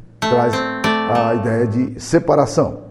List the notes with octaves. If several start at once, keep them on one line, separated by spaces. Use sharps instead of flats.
A3
C4
A3 D5
A3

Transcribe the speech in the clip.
traz a ideia de separação.